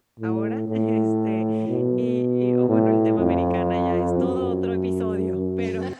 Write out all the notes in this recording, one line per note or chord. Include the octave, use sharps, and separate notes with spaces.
A2
A2
B2
A2
F2
F#2